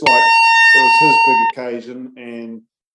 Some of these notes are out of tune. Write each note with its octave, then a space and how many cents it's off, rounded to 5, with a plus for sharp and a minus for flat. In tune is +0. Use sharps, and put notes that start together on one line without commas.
A#5 -35